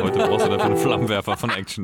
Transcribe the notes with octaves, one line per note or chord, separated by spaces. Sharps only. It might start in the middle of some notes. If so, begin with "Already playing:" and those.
Already playing: B2
G4
F#4 A4
E3 G4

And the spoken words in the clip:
Heute brauchst du dafür einen Flammenwerfer von Action.